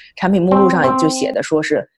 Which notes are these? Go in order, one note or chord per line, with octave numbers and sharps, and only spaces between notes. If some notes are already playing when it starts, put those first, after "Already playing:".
C4
C4